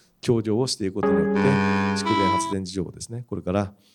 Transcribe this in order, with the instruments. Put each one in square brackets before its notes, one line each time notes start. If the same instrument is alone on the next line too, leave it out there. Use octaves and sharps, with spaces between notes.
[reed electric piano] G3 C#4 G#4
[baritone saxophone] G2
E4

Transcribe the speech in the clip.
協業をしていくことによって、蓄電発電事業をですね、これから